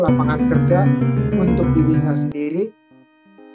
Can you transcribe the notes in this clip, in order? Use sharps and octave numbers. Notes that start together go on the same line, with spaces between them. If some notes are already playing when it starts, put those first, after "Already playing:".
C3 B3
D2 B3
D2 B3
C#3 A#3
C#3
C3 B3
C3 A#3
D2 G#3
D2 G#3
C#2 A#3
C3 B3
D3
D3